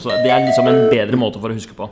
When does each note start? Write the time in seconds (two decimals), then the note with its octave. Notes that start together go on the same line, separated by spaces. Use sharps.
0.10 D#5
0.29 F#5
0.47 E5
0.66 A4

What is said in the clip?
Så, det er liksom en bedre måte for å huske på.